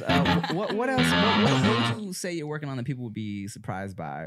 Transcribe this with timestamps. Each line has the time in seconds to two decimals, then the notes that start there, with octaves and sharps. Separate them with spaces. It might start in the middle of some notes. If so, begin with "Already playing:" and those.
0.10 F2
0.25 F2
0.98 E2
1.11 F2
1.24 G2
1.36 G#2
1.47 C#3
1.51 C3
1.64 G#2
1.67 A#2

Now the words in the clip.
Uh, wh- what what else? What what what would you say you're working on that people would be surprised by,